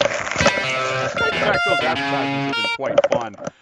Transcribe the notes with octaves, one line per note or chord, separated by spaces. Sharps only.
G3
C3
F5
E2
F5
B2
C#3
A#4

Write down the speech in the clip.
Despite the fact those advertisements have been quite fun.